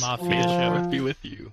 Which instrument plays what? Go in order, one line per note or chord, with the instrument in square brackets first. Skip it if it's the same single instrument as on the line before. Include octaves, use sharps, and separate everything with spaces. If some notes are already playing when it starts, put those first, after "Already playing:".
[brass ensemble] F3